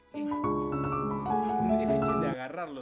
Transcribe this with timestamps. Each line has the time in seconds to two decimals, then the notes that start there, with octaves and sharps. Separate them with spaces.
0.14 D4
0.31 B5
0.43 C#2 C#6
0.72 C#3 E6
0.84 E6
0.92 D6
1.02 G#3
1.11 B5
1.26 F#5
1.30 A3 G#5
1.49 F#5
1.60 D2
1.69 E5
1.88 C#3 E5
2.02 E6
2.08 D6
2.18 E3